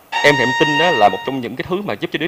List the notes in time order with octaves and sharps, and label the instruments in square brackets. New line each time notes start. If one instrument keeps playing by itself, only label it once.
[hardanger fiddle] A#5